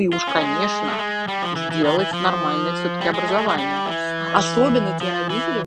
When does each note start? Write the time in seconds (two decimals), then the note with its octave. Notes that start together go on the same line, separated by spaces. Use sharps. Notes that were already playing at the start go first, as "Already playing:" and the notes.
0.13 F4
0.28 C#4
0.41 G#3
0.88 A3
0.99 G#3
1.28 G3
1.42 F3
1.56 E3
1.71 E3
1.85 D#3
1.99 E3
2.13 F3
3.00 G3
3.14 G#3
3.28 A3
3.38 G#3
3.48 G#3
3.58 G3
3.86 E3
5.01 F3
5.30 E3